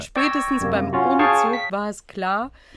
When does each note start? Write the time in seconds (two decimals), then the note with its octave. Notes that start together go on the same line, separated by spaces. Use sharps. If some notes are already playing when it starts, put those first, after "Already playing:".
0.16 D5 G5 C#6 E6 G#6 A#6
0.61 F#2 C3 A#3
0.93 C#4 F4 F#4
1.19 G#4 C#5 F5 G5 A5 C#6
1.53 B6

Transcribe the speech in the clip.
spätestens beim Umzug war es klar,